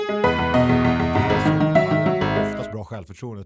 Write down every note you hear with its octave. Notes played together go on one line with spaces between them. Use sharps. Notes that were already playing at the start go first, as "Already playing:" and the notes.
Already playing: G#4
G#3
E2 B4
E2
B2 D#5
E2
E2
E2
G#2
G#1
D#3
D#3
F#3 E5
D#3
F#3
G#1
G#3